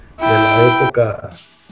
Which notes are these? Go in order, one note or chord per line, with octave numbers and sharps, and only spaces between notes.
E4 G5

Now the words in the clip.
de la época